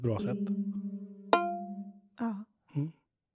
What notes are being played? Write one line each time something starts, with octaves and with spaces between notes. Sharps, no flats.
G3 G#3
F4